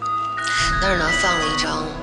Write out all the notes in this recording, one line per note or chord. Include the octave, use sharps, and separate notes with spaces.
D#6
F#6 A#6
G#6
B6 F#7
C#6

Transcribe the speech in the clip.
那儿呢放了一张